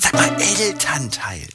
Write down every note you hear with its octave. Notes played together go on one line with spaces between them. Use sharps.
B2 C#4 D4 D#5 E5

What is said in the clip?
Sag mal Elternteil.